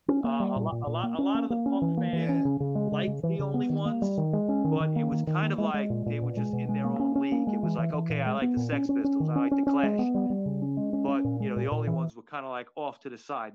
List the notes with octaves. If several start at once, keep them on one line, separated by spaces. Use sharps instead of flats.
C#4
A#3
G3
A#2
A#2
A#2
A#3
C#4
A#3
A#3
C#4
E3
A#3
E3
C#4
C#3
C#3
G#3
C#3
C#3
E3
C#3
B3
D#3
A#3
G3
D#3
G#3
C#4
D#3
D#3
A#3
D#3
D#3
A#3
G#3
G#3
A#2
A#2
B2
G#3
B2
G#3
A#3
C#4
C#4
A#3
G#3
E3
E3
E3
A#2
G#3
B3
A#2
C#4
C#4
C#4
D#3
C#4
C#4
C#4
G#3
B3
G3
G3
C#3
C#4
G#3
C#4
C#4
A#2
G#3
A#2
A#2
E3